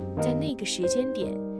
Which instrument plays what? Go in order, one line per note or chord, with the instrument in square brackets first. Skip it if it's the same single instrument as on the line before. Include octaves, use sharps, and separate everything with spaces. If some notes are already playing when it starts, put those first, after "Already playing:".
Already playing: [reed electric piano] F#2
D#3 A#3 D#4 A#4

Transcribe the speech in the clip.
在那个时间点，